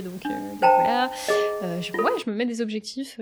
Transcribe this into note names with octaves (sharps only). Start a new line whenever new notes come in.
D4
C5 G5 A5 A#5
G#4 D#5
F4 A4